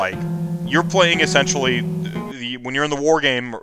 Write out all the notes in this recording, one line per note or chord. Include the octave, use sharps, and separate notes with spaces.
G2 E3 F3 G#3
G2 E3 G#3
G2 E3 F#3 G#3
G2 E3 G#3
F3 G#3 A#3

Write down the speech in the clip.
Like you're playing essentially the, when you're in the war game.